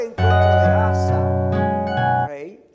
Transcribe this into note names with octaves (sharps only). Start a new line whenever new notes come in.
F#2 F#5
D#5
F#5
F#3 C#4
B2
G#3 C#4
F#5
B2 G#5